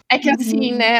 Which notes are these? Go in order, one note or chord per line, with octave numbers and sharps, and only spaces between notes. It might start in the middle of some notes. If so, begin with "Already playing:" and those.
B3
A#3
C4
A3